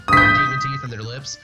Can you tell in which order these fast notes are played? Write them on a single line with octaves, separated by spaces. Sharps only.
D#6 B6 G6